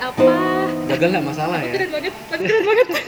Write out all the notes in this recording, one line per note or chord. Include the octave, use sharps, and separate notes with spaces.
E3 B3 D#4 C5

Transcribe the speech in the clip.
apa gagal nggak masalah Aku ya. keren banget aku keren banget